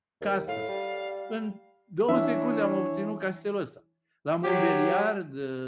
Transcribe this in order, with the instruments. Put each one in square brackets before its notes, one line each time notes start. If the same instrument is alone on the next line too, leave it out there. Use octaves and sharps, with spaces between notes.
[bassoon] D#2
[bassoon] A2 [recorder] F5
[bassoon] G3
[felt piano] E3 [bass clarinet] D4 [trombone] C#5 [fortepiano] E5
[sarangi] F#3 [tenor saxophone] G4